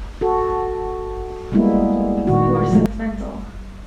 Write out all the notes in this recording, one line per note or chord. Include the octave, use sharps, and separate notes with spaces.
F#4 A4
G3 G#3 A#3 B3 E4
A#2 D#3 F#4
F3 G#3 A3